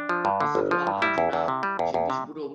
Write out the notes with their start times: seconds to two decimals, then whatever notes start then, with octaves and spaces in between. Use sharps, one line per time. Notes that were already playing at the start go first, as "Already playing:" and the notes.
Already playing: D4
0.09 F3
0.25 G2
0.40 D3
0.55 G1
0.71 F3
0.87 G2
1.02 G3 E4
1.18 E2
1.33 E2
1.48 C3
1.63 G3
1.79 E2
1.94 E2
2.10 C3